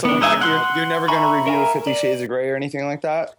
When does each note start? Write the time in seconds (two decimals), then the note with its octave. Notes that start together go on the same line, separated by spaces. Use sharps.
0.05 B3 D4
0.21 G#3 D#4 E5 G#5
0.41 F#5 C6 F#6
1.08 E5 G#5 A#5 B5 C#6
1.47 A#4 E5 F5 G#5 A#5
1.87 D5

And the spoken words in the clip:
So we're not. You're, you're never gonna review Fifty Shades of Grey or anything like that.